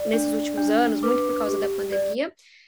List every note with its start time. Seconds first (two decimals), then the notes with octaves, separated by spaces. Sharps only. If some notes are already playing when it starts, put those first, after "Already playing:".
Already playing: D5
0.13 D4
0.58 D4
1.03 B4 D6
1.48 G4
1.93 D5